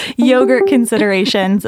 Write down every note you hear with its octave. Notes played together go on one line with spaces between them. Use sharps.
D4
G4
G4